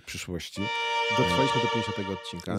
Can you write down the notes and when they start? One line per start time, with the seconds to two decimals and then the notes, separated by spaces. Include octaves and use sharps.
0.58 A#4 D5